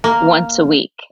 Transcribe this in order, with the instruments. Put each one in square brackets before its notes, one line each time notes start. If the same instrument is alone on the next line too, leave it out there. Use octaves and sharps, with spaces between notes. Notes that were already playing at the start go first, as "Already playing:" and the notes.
[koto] A#3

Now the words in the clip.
once a week.